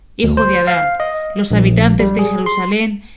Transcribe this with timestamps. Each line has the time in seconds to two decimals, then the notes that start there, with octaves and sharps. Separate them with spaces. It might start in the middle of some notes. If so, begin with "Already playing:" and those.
0.24 D2
0.37 C5
0.67 F5
1.00 D#5
1.51 A#1
2.00 G3
2.19 G#4
2.46 C6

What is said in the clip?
Hijo de Adán, los habitantes de Jerusalén